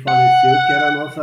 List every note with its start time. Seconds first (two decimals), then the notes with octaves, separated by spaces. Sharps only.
0.08 F#5